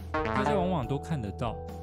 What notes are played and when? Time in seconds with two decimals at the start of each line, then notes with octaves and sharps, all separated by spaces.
0.14 D#3
0.25 A2
0.35 C3
0.46 D3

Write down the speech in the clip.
大家往往都看得到，